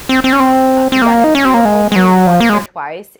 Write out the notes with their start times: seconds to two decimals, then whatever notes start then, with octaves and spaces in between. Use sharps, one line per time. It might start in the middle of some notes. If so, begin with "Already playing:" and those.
0.09 C4
0.24 C4
0.33 C#4
0.40 C4
0.92 C4
1.02 A#3
1.24 D#4
1.35 C#4
1.45 C4
1.54 A#3
1.65 G#3
1.92 G#3
1.96 F#3
2.27 F3
2.40 A#3
2.49 G#3